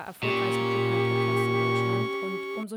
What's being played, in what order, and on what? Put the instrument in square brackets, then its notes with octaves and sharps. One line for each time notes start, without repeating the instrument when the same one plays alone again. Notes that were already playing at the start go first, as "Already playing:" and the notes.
[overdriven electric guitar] A#2 [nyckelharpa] C#4 C#6 [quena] G4